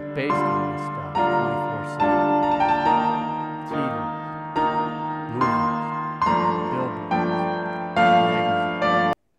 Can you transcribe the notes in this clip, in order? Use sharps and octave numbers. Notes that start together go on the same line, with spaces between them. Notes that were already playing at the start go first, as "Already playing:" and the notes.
Already playing: D3 G3 D4
D3 G3 D4 F4 C6
D3 G3 D4 F4 A#5
D3 G3 D4 F4 A5
A#5
A5
G5
A5
D#3 A#3 D#4 A#5
D#3 A#3 D#4
D#3 A#3 D#4 A#5
D#3 A#3 D#4 C6
C6
G2 F3 A3 D4 A#5
G2 F3 A3 D4 G5
G2 F3 A3 D4 F5
G2 F3 A3 D4 D5